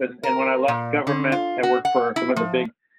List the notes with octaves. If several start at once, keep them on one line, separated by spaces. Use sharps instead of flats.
A#4
A#2
D3
F4
F#4
F#5
E4
F3